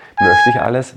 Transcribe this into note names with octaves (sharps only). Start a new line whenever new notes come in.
G#5